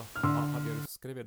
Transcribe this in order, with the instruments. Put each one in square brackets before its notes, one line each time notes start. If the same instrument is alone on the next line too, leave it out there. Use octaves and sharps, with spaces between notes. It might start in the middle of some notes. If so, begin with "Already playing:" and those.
[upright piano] F6
D3 C6 E6